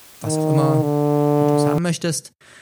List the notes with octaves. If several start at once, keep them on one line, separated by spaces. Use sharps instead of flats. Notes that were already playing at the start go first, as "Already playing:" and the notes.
D#3
D3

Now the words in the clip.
was auch immer, wie du es haben möchtest.